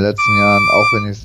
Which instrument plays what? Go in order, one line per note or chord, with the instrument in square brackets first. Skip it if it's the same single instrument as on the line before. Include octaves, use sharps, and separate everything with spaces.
[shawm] D6